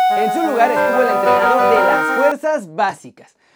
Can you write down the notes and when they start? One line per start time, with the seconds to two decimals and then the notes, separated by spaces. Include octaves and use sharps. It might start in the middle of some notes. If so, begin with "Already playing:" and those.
Already playing: F#5
0.10 G#3
0.27 G#3
0.43 G#3
0.59 D4
0.75 G3 C5
0.92 B3
1.08 G3
1.25 B3 B4
1.41 B3 A#4
1.58 G3 B4
1.75 C4 A#4
1.91 D#4
2.08 C4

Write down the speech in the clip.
En su lugar estuvo el entrenador de las fuerzas básicas.